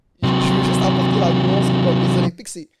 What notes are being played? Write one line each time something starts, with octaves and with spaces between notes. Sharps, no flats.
C3 F#3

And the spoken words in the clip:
Je veux juste apporter la nuance que comme les Olympiques, c'est.